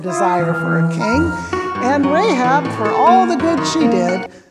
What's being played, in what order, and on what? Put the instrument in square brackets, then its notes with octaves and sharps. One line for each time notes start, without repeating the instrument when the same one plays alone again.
[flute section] E4 F4 D#6
[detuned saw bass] E3 [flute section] F6
[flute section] A#5 B5 F6
[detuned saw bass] F2 [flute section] F6
[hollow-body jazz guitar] F#4
G2
F#3
D5
E3
A2
A4
A#3
F#2
D#3
A#3
F#5